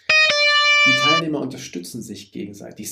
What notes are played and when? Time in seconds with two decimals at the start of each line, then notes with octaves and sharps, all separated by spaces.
0.10 D#5
0.30 D5